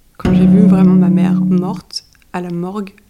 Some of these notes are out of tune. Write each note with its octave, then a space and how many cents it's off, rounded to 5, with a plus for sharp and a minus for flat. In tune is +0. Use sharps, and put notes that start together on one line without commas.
D3 +45 F#3 -10